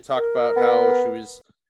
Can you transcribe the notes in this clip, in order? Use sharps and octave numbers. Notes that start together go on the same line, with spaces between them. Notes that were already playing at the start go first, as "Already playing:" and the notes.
A#4
B3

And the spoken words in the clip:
talk about how she was